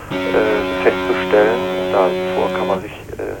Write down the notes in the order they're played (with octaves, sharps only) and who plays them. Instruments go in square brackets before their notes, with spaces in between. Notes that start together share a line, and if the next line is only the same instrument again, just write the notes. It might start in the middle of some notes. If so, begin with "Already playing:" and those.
[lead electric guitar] F#3 C#4